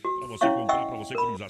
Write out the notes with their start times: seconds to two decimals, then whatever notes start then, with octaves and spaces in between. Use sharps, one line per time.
0.05 F#4
0.41 C#4 E4 C#5 E5 F5 C#6
0.69 D#5 E5 F#5 G5 C#6 E6
1.15 A#4 B5